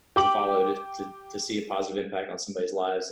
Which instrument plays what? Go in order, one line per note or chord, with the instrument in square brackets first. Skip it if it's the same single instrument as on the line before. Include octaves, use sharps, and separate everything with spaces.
[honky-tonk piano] G4 D6 F#7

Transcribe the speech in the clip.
to follow to, to, to see a positive impact on somebody's lives.